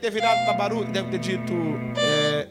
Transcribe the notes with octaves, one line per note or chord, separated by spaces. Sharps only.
B2 A3 F5
D5